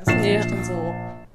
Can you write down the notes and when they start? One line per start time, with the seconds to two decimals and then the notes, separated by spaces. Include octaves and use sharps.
0.07 A#1 A6 C7 E7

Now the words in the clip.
Das war für Ja. mich dann so,